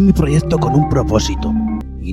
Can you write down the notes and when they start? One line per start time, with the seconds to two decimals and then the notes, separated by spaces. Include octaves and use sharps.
0.24 F4
0.41 D#3
0.58 G5
0.70 G5
0.83 D#4
0.99 C#4
1.13 C#4
1.25 A#5
1.38 A3
1.56 G#3
1.68 D#4